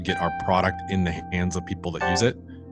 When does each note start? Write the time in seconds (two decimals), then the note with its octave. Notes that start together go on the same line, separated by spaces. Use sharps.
0.09 G5
2.01 G4 C5 D5 F#5 A5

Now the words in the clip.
get our product in the hands of people that use it